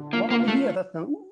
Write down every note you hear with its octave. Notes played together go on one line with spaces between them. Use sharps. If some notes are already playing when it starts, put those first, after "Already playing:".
Already playing: D3
A#3 F4
A#3
F4
A3